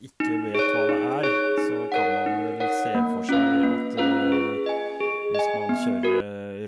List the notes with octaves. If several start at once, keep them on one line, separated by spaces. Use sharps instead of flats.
D#4
G#4 C#5
D#4
G#4 C#5
D#4
A#4 C#5 F#5
D#4
A#4 C#5 F#5
A#3
C#4 F4 B4 F5
A#3
C#4 F4 B4 F5
G#4
D#5 G#5
G#4
D#5 G#5
B3
F#4 A#4